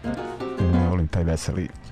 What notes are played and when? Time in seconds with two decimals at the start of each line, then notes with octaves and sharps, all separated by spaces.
0.04 C3 F3 G#3 A#3
0.17 F4 F#4 G#4 A#4 D#5 F#5
0.40 C4 F#4 G4
0.58 G#3 G4 G#4 C5
0.73 B3 C#4 F4 G#4 B4 C5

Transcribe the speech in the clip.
ne volim taj veseli,